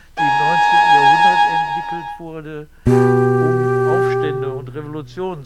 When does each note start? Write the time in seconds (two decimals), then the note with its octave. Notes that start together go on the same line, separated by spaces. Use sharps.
0.17 G#5 A#5
2.87 B2 G4